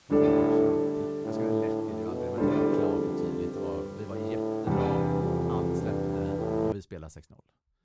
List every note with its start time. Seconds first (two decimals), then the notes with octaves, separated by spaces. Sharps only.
0.10 A2 D3 G3 D4 A4 D5
1.24 A2
1.82 A2
2.10 B2
2.38 A2 D3 G3 D4 A4 C5
2.67 E2
2.96 F2
3.52 G2
4.10 A2
4.67 E2 G2 C3 G3
5.24 F2
5.81 G2
6.38 A2